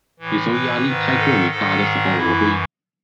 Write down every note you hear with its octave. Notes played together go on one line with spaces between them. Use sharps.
A2 E3
B4
G#2 D#3
A4
G#2 D#3 A4
G#4
F#2 E3 E4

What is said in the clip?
有时候压力太过于大的时候，我会